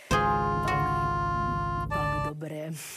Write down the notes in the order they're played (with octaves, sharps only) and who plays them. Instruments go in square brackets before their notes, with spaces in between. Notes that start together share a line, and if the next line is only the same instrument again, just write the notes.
[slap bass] G#1 C#2 [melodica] F4 [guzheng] G#4 C5
[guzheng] F#4
[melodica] D5 A5